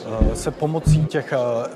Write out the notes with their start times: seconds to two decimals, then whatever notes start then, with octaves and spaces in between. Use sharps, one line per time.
0.21 F4
0.87 D#3